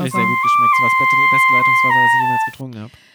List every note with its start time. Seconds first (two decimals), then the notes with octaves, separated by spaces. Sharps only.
0.14 C6
0.44 D6
0.73 C6
1.61 C6
1.90 A#5
2.20 A5